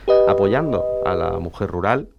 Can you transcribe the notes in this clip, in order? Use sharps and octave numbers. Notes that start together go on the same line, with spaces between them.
G4 B4 D#5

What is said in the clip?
apoyando a la mujer rural.